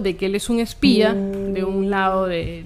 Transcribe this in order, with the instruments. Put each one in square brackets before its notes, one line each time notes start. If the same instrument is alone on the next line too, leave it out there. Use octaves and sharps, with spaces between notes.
[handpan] G3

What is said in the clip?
de que él es un espía de un lado de,